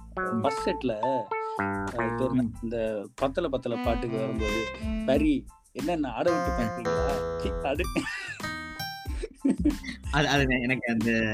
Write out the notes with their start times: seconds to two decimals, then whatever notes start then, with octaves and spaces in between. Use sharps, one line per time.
0.17 F#3
0.46 A4
1.03 A5
1.31 A4
1.59 G2
1.99 A#2
3.72 B3
4.10 C3
4.42 C5
4.78 A3
6.28 F3
6.85 E2
7.84 D6
8.43 D#4
8.80 G5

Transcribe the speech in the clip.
ஃபர்ஸ்ட் செட்டில் பேர். இந்த பத்தல பத்தல பாட்டுக்கு வரும்போது பரி என்னென்ன ஆட விட்டு பார்க்குறீங்களா அது அது எனக்கு அந்த